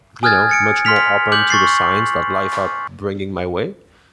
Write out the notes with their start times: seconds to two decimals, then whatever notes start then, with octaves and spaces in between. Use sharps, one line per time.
0.23 G#5 D#6 F6 F#6 G#6 A6
0.49 A6 C#7 D7
0.85 C6 F6 B6 F7
1.32 D6 F#6 G6 F#7
1.50 C#6 A6 C7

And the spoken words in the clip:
you know, much more open to the signs that life are bringing my way.